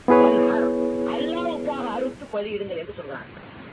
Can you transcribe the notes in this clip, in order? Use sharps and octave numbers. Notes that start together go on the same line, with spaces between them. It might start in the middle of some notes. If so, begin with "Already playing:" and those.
B3 E4 G#4 B4 C#5